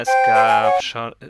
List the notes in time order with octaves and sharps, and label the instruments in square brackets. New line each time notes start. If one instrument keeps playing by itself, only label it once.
[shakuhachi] C5 [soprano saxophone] G5
[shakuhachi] C5
G#5
[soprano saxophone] C#5 [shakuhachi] F#5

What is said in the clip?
es gab schon